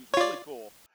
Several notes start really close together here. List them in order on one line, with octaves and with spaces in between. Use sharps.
C#5 F4 D5